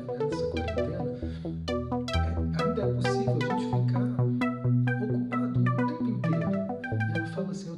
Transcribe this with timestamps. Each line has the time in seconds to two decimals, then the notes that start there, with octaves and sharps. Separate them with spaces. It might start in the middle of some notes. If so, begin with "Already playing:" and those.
Already playing: B2 D5
0.09 B3
0.20 A4
0.32 E2 B4
0.54 E2 G5
0.68 E5
0.77 B2 D5
1.00 B3
1.22 E2
1.45 E2
1.68 B2 D5
1.92 B3
2.08 E5
2.13 E2 G5
2.37 E2
2.59 B3 E5
2.83 B2
3.04 B3 G4
3.27 B2
3.41 B4
3.50 B3 A4
3.73 B2
3.95 B3
4.19 B2
4.41 B3 E5
4.64 B2
4.87 B3 G5
5.10 B2
5.32 B3 E5
5.55 B2
5.66 D5
5.78 B3 B4
6.00 B2
6.24 E3 D5
6.33 E5
6.41 D5
6.47 G3
6.53 E5
6.69 B3
6.84 G5
6.92 A2
7.00 G5
7.15 E3 G5
7.38 G3